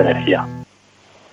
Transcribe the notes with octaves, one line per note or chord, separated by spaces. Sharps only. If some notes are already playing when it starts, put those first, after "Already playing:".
Already playing: E2 B2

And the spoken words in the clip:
energía.